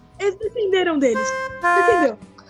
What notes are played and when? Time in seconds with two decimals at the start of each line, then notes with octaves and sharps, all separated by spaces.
1.15 C5
1.63 F4